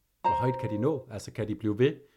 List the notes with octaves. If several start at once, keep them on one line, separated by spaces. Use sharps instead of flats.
C5 A#5